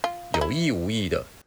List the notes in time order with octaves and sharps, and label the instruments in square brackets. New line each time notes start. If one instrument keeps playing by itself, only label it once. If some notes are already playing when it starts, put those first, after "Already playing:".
[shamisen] F4
D#4
E4